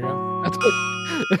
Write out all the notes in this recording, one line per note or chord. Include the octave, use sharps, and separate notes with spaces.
A2 F#3 F#4 C#6
D#6 F6 D#7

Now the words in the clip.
Igen. Tehát, hogy